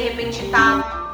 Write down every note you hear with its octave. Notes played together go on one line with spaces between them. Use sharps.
C3
G3
F#2